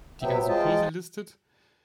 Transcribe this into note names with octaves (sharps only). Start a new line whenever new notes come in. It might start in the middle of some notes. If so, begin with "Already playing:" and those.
C3 F#3 B3 E5 G5
G#3 F4 D#5 G5 A5